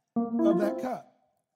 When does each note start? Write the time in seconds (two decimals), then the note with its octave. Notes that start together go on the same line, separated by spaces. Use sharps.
0.16 A#3
0.39 E4
0.51 F4
0.62 C4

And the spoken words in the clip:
of that cup.